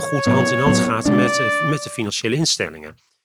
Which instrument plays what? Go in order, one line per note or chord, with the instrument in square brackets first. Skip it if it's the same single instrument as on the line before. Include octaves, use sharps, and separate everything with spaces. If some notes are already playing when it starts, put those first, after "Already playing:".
Already playing: [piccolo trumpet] C#5
[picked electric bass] A2 F#3 B3
A2 F#3 B3
[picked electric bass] C#3 G#3 D4 [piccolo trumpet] D5